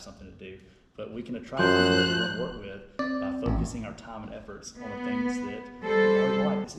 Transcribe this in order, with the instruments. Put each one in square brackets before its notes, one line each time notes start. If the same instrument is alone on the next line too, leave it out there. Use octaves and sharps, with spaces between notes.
[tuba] F#2 [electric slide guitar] F3 [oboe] C5 [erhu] F#6
[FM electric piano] C4 [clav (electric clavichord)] D5
[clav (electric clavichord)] A1
[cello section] B3
G3 A4 C5